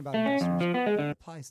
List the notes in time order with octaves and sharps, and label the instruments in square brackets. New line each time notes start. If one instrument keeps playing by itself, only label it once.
[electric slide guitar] A3
C#4
F2
F3
B3
G#3
D3